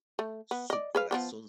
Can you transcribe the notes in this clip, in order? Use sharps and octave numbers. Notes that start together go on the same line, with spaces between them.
A3
B3
D5 D#5
G#4 B4 F5
F3 B3 G4